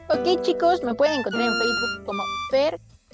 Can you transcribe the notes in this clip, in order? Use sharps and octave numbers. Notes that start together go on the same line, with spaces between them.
G3 B3
A5
A#3 C4 F4 F6
G3
D6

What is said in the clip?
Ok chicos, me pueden encontrar en Facebook como Fer